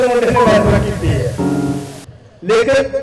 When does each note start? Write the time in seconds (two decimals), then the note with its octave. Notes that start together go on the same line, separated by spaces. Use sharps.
0.36 B5
0.45 B1 A2 G3 C#6
1.38 D2 C#3 F#3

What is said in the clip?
के मुंडे ने मैट्रिक की है। लेकिन